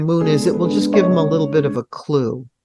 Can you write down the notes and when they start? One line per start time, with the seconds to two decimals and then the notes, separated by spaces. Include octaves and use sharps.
0.21 D3 G#3 B3 D4 G#4
0.43 A4
0.53 B4
0.65 D3 G#3 B3 D4 G#4
0.80 B4
0.94 C#5
1.08 C#3 G#3 D4
1.52 C#3 G#3 D4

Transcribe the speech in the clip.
moon is? It will just give them a little bit of a clue.